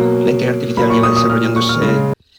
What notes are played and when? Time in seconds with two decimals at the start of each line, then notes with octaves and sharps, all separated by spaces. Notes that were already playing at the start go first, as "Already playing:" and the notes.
Already playing: B2 F#3 A#3
0.77 A#2 F#3 A#3 B5
0.90 C#6
1.03 D#6
1.16 D#6
1.30 F6
1.56 C#6
1.69 F6
1.81 C#3 G#3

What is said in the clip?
La inteligencia artificial lleva desarrollándose